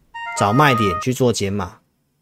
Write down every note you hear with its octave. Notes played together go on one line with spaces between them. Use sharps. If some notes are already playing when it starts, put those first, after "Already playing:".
A#5
F5
D#5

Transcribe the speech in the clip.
找卖点去做减码，